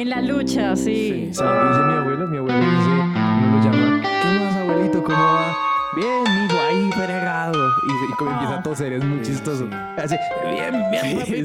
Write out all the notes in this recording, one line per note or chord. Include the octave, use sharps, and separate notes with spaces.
C2
C#2 F#3 B3 C#5 D6 E6
B3
F3
A2
D4
G4
D#4 B4 C#5 E5
C#5 A5 C6 C#6 D#6 G6
B5
A5
A#4
F#5
D#5
B5
B2
C#3
G3
C#4
G3
F5
C5
F3
E5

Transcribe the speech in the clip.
En la lucha, sí. ¿Saben Ah. qué dice mi abuelo? Mi abuelo dice, uno lo llama, ¿qué más abuelito? ¿Cómo va? Bien, mijo, ahí fregado. Y, y como Oh. empieza a toser, es muy Sí, sí, chistoso. sí. Así, bien, bien, Sí, papito,